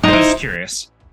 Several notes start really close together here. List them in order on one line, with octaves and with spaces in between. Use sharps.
D#4 C5 E4